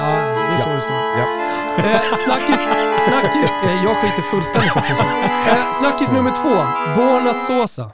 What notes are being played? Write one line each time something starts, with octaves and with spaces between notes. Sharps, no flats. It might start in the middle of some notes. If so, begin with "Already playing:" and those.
Already playing: A3 E5 G#5
G#4
E4 G#5 B5
A3
A3
F4
D4 A5 C6
A3
A3
F4
D4 D6 F6
C6 E6
A3 E5 G#5
F5 A5
G#4 G#5 B5
D4
G#4
D4
G#4
D4
G#4
D4
B5
B3 A5 C6
B5 D6
G#4
C6 E6
E4
B3
B3
G#4
E4 C6 E6
B3 D6 F6
G#4 C6 E6
C4